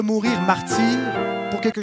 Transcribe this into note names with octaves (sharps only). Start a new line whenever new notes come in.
F3 C4 F4 A5
A#2 A3 E4 G4 C5 G5
G3 A#3 E4 G4 F5